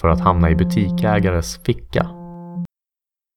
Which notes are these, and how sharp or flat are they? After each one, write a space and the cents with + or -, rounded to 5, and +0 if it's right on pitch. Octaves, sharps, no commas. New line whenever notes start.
F3 +5
F3 -15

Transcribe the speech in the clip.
för att hamna i butikägares ficka.